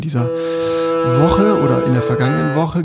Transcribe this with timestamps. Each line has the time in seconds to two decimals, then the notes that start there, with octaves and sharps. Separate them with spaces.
0.17 E3
1.94 D3
2.23 C3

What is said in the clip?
dieser Woche oder in der vergangenen Woche